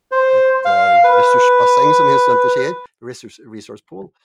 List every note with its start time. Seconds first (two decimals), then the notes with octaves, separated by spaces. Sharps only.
0.11 C5
0.65 F5
1.04 B4